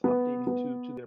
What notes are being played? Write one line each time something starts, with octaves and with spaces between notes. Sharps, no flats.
B3
B3